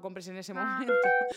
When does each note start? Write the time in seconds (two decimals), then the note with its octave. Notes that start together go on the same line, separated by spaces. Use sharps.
0.56 C4
0.89 B4 F5
1.04 F#5 G5